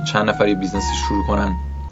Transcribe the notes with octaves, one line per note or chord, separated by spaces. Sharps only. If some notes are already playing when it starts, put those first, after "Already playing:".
Already playing: D#3 F5
G#1 F#5
C#2 A#5
G#5
A#5
C#2